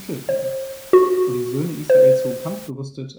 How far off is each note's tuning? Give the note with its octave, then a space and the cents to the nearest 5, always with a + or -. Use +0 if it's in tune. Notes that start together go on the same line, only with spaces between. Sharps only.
C5 +35
F#4 -10
C5 -20